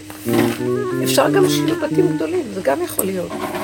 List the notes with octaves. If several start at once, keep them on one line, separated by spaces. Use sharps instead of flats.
A#2 C4
B2 D4
F#4
G#4
F#4
C3 F4
F4
D3 G#4
G4
F#4
F4
E4
F4
D#4
D#3 D4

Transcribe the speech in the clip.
אפשר גם שיהיו בתים גדולים, זה גם יכול להיות.